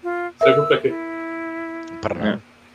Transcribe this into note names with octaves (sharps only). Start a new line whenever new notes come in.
F4
A#4 E5 E6
E4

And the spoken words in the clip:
Você viu para quê? Para nada.